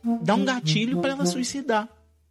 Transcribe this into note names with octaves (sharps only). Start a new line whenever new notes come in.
A#3
G3
D#3
F3
F3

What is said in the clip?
dá um gatilho para ela suicidar.